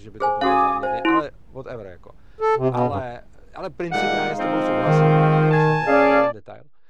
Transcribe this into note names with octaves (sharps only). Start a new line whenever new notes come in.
G#4 C5 G#5
C#4 F#4 G#4 F5 G#5 D6 D#6
C5 G#5
E4 C6
A4
C3
B2
G2
A#2 G3 G#3 D#4 F5 F#5
F3 C4 C5
D#3
G#5 A5
C#4 G#4 D5 F5